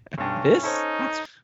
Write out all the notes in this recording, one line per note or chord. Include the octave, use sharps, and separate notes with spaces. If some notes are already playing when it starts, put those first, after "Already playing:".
B1 G2 C#4
D#4 A4 C5 C#5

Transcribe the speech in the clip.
this? That's